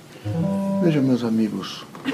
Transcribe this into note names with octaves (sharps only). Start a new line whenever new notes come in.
G#2
E3
G3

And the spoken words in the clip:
Vejam, meus amigos,